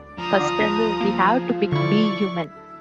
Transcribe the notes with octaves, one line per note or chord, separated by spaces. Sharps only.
F3 A#5 D#6
A#3
D3 E4 D5 C#6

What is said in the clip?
first. வந்து we have to be human